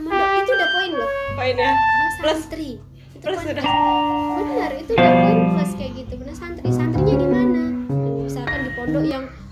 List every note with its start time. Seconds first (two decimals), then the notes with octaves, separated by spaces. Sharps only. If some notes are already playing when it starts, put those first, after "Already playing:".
0.11 G4
0.52 G6
0.94 C#5
1.60 A5
3.64 D4 A#5
4.98 B2 F3 G3 C5 F5
6.65 B2
6.95 D2
7.12 C#4
7.31 B3
7.89 C#3
8.47 A#6
8.87 D#3